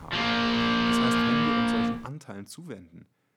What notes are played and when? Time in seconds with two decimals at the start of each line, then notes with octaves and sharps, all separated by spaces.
0.13 F3 A#3